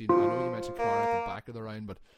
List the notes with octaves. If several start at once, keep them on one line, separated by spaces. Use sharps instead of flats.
F3 F4
A#3